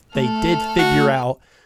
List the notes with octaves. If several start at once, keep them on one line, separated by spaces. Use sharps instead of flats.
A3 A4 F6
F#4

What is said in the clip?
they did figure out